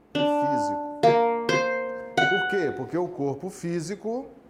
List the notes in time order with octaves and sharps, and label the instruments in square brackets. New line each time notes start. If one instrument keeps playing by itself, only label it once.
[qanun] D4
A#3
C5
F#5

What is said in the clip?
físico. Por quê? Porque o corpo físico